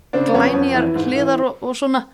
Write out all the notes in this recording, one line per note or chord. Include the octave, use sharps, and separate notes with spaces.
C#3 C4 D4
F2 B3 C#4
F2
E3
G#2
E3